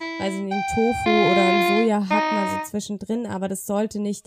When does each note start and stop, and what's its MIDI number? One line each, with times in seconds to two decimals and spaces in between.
0.01 0.39 64
0.51 1.03 79
1.06 1.82 65
2.11 2.62 63